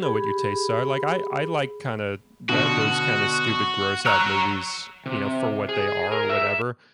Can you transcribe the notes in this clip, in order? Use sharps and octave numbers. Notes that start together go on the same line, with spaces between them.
G4 G#4 B5
B2 D3 F#4
F#4 C#5 A#5 E6 F#6
C3
G#4
A#4
E5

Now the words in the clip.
know what your tastes are. Like I I like kind of that those kind of stupid gross out movies, you know, for what they are or whatever.